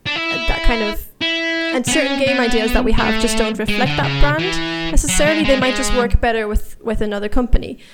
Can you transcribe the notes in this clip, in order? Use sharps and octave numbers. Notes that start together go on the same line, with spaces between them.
D4
E4
E4
B3
C#4
B3
A3
G#3
D3
C#3
E3
F#3
G#3
G#3
G#3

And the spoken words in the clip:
that kind of and certain game ideas that we have just don't reflect that brand necessarily. They might just work better with with another company.